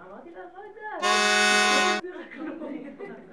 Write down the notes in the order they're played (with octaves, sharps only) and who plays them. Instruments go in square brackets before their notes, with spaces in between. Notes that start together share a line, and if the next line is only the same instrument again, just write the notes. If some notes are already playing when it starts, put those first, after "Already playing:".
[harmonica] G#3 F#4